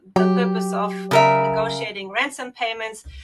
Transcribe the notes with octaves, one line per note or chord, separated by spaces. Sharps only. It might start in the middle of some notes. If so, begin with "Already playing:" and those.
F#3 G4
C#3 A#4 E5